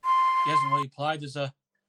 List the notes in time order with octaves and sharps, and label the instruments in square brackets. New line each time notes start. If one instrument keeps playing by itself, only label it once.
[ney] C6